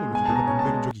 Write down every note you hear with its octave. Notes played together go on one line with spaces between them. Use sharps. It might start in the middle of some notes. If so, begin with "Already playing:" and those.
Already playing: G#3
B2 G#5
B2 A5
A#5
C#4
A5
G#3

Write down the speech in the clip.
놀라죠. 내가 민변인 적이